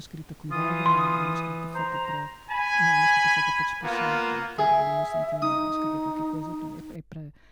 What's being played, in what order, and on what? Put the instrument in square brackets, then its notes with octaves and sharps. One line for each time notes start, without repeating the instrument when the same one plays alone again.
[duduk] E3 [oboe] F4 [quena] D#6
[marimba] C6
[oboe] C5 [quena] A#5
[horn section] G#5 B5
A#3 B3 F4
[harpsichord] G#4 [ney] E5
[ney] D#4 [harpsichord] D#6